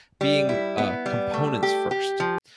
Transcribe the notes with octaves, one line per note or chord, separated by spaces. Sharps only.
G3
E4
B3
G3
A3
G4
G4
F3